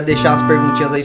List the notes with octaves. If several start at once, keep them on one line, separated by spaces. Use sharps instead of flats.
B2 D4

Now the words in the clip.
deixar umas perguntinhas aí